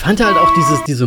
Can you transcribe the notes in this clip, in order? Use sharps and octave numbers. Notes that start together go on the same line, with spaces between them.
E4 C#6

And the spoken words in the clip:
fand halt auch dieses, diese